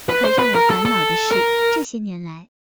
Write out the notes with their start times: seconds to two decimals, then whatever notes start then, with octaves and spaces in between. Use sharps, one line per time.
0.09 B4
0.24 C5
0.39 B4
0.55 A#4
0.70 A4
0.85 A4
1.32 A#4